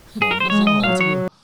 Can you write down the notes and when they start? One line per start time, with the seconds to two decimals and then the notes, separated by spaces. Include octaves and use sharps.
0.22 G#4
0.31 A#4
0.40 C5
0.50 G#3 C#5
0.67 D#5
0.84 F#3 F5
1.01 C#5